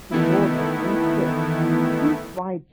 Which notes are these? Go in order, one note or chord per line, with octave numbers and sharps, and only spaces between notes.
D#3 E3 A3 B3 E4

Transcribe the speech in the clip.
to order and said, Be quiet,